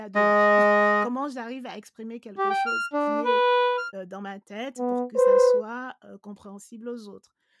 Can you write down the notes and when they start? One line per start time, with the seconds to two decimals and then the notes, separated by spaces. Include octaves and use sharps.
0.15 G#3 D#5
2.38 G4
2.50 G5
2.66 F6
2.93 D4
3.25 B4
3.78 F6
4.78 B3
5.17 B4 C5